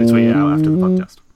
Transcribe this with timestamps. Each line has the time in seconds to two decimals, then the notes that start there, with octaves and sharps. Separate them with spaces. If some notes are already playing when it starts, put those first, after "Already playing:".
Already playing: A#2
0.34 D3
0.54 D#3
0.76 F#3